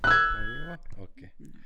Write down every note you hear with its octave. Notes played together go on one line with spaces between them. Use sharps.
E6 F#6 G#6